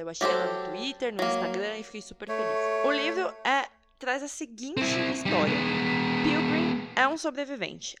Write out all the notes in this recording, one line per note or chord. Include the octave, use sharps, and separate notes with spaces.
F#3 G4 A4 C5
F#3 A#3
A3 C#5
C4 E4
G3 D#4
G#3 B3